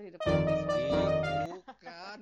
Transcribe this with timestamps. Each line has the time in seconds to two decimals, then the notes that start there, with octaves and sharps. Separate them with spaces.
0.20 D#5
0.26 G1 F2 D#3 D5
0.47 D#5
0.69 D5
0.90 G1 F2 D#3 D5
1.07 D#5
1.23 F5